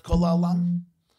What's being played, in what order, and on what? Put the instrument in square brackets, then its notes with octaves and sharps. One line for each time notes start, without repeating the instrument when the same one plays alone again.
[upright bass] F3